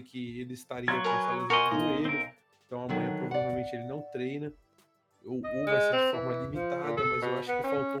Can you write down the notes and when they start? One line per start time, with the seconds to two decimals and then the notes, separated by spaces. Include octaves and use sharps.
0.88 F#3 A#5 C6 G#6
1.04 A#4 B4 G#5
1.50 F#4 A#4 C5 D#5 G#5
1.71 B1 D#5
2.05 C4 A#4
2.89 D3 D#3 F#3
3.31 D5 F#5
5.44 D#5
5.67 G#3
5.93 C4
6.13 E3
6.54 F3
6.83 A#2
6.97 A4
7.22 B2
7.48 B3
7.64 C#4